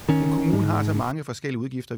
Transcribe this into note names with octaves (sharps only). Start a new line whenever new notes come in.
D#3 C#4
G#2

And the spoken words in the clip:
en kommune har så mange forskellige udgifter.